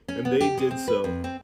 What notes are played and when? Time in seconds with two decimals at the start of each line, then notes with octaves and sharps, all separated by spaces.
0.08 C#4
0.25 B3
0.41 G4
0.57 G#3
0.71 C4
0.88 B4
1.04 F2
1.24 C4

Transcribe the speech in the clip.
And they did so.